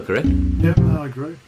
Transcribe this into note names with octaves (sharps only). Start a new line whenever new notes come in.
B1 E2 C#4
G2 E3
D2 A2 C3 F3